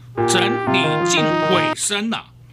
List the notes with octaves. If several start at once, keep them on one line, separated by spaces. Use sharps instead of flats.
A#2 G4
C3 F4
D#3
F3
D#3 D#4
F3
D#3
A#2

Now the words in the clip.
整理近尾声了。